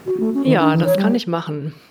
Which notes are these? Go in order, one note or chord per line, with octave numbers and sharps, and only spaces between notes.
F#4
A3
C#4
D#3
D4
E3
C#5
G3